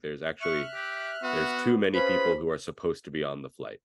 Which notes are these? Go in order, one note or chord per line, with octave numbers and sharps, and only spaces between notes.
E5 C#6 F6 F#6
G4
B3 F#4
C#4 F4 G#4 B4 C5 B5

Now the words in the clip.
there's actually there's too many people who are supposed to be on the flight.